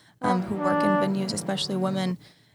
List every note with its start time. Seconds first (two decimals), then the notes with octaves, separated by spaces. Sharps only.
0.23 F#3 A#3 B3
0.39 E3 G3
0.56 F#3 A#3 D4
0.73 E3 G3
0.89 D3 F#3
1.05 C#3 E3
1.22 E3 G3
1.38 C#3 E3
1.54 D3 F#3
1.71 F#3 A#3
1.87 B2 D3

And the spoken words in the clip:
um, who work in venues, especially women,